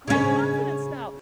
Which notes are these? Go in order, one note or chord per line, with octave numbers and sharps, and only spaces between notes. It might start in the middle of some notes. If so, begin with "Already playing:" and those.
C#3 C#4